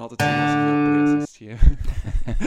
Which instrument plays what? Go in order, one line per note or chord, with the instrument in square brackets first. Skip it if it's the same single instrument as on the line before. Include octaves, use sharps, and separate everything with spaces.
[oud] D3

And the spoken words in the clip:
altijd zeggen dat ze veel pre-assists geven.